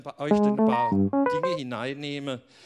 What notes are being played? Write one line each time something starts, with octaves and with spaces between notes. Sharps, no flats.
G#3
A3
A#5
G2
C#4
B4
C5